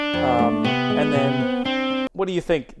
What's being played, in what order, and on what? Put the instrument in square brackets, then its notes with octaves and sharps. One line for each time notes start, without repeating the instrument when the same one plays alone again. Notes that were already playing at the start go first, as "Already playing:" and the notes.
Already playing: [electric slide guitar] D4
[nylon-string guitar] F2
A3
[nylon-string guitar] C3 [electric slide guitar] B3
[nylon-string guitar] G#3
C3
C4
[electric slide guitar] C4 [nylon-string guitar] D4
[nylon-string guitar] D4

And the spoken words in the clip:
Um, and then, what do you think?